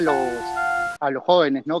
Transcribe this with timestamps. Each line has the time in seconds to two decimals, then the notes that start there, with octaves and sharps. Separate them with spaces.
0.07 F4 F#5 A5
0.56 F5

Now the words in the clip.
los, a los jóvenes, ¿no?